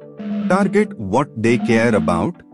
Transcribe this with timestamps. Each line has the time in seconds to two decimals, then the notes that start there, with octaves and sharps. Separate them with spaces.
0.19 G#3
0.30 G#3
0.42 G3
0.52 G#3
1.48 G#3
1.60 A3
1.70 A#3
1.81 A#3
1.91 A3